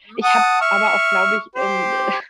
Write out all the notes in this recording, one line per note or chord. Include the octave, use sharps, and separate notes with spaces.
F#5 A5 D#6
E5 C#6 F6
G4 C5